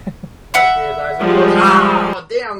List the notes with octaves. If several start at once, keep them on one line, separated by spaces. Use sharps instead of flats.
E5 F#5 B5
F3 G3 G#3